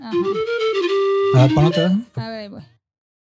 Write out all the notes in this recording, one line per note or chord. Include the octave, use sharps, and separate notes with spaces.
F4
G4
A4
A#4
A4
G4
F4
G4
D4
D#4
F4
D5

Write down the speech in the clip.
Ajá. A ver, pon otra vez. A ver, voy.